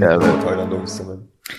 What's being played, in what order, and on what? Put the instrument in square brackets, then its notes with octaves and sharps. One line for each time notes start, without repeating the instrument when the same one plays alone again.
[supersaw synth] G#2 G#3 A3 [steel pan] C#4 A#4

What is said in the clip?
Nem volt hajlandó visszamenni.